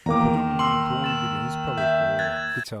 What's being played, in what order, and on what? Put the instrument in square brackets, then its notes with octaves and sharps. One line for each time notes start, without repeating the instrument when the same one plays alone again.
[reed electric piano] E2 A#3 [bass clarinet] D#3 [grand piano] A#5 D6
[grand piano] C6 [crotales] E6 F#7
[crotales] A6 E7
[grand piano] E5 [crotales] G6
[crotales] F#6 G#6 A6